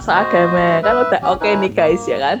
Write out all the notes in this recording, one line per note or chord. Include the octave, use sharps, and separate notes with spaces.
F#4 C5 D#5
B4 E5
C#4 G4
C#4 D#4 E4 B4
A#3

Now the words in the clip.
seagama. Kan udah oke okay nih guys ya kan?